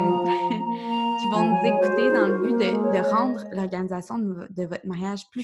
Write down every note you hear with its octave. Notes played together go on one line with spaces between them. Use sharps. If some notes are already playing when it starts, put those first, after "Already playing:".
Already playing: F3 A#5
C4
A#3
A#5
F3 G#5
F#3 G#5
G#3 C#5
F#4 C5
G#4
D#4
F4
F#4 A#4
G#3
A#3 A#4
G#3 A#4
C#5
C#5
D#5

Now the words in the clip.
qui vont nous écouter dans le but de, de rendre l'organisation de, votre mariage plus